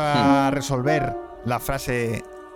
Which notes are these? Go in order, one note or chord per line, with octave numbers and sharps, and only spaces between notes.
C#4
F4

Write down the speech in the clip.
a resolver la frase